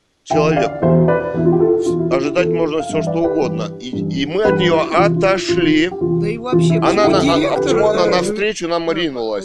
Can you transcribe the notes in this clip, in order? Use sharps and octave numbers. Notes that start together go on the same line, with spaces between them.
E2 D3 F3 E5 G5
D5 F5
E2 B2 C5 E5
B4 D5
E2 B2 E4
F4
G4
F4 A4
E2 B2 F4
E4
F4
E4 G4
E2 B2 F4 A4
F5
G2 E3 E5
B4 D5
G4 B4
G2 E3
G2 E3
G2 E3 G4 B4
E4
E2 C3 E3 F4
F4
E4
E2 C3 E3 F4
G4
E2 C3 E3 F4
E2 C3 E3 F4
E4
E4 G4
F2 D3 F3 E4 G4
G4 B4
F2 D3 F3 G4 B4
F4 A4
G4 B4
A4 C5
D3 F3 B4 D5